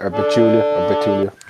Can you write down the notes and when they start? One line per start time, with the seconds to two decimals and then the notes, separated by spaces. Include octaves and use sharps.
0.12 D4 A4